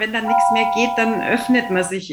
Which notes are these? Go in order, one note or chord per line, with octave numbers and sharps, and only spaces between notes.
F5 G5 A#5 B5 F6